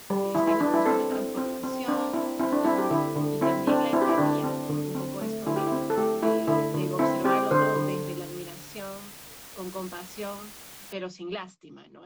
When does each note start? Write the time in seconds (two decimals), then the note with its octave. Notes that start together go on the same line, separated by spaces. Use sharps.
0.10 G3
0.35 E3 E4
0.47 E4
0.60 E3 D4
0.74 E4
0.86 C4 A4
1.11 C4
1.37 C4
1.63 C4
1.88 C4 D4
2.13 C4 E4
2.39 C4 E4
2.52 D4
2.64 C4 E4
2.78 G4
2.91 D3 E4
3.16 D3
3.41 C4 E4
3.67 C4 D4
3.93 C4 E4
4.02 G4
4.09 E4
4.18 D3 D4
4.44 C4
4.70 D3
4.95 C4
5.21 A3
5.47 D3 E4
5.56 G4
5.67 E4
5.72 C4
5.90 A4
5.98 A3 G4
6.23 A3 E4
6.48 D3 E4
6.74 D3
6.99 C4 E4
7.24 C4 G4
7.51 D3 C5
7.76 D3